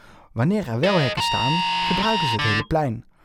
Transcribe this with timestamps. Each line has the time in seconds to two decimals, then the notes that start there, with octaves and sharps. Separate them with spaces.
0.83 A4 D#5
1.17 F3 A#5
2.02 C4 A#5
2.39 D3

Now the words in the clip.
Wanneer er wel hekken staan, gebruiken ze het hele plein.